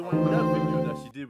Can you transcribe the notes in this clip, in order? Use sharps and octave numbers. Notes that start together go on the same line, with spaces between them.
D2 D#3 E3 C4 C5